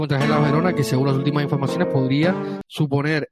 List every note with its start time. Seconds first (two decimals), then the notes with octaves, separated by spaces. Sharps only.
0.20 E2 A#2 A3 C#5 C#6
1.05 F3
1.68 C4 D#4 A#4
2.23 D3 G3 G#3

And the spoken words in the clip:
contra Gela Verona que, según las últimas informaciones, podría suponer